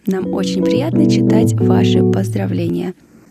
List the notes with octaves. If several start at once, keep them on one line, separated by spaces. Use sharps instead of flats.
F#3
C#4 E4 B4
F#3
C#4 E4 B4
B2
G3 B3 E4 A4
B2
G3 B3 E4 A4
A2
F#3 B3 F#4 A4
A2
F#3 B3 F#4 A4
A2